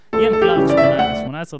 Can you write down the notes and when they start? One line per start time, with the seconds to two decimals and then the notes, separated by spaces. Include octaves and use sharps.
0.13 D2 A4
0.33 A4
0.42 G4
0.55 C#3 E3 G3 C#4
0.70 D5
0.77 E5
0.84 D5
0.99 D2 F#5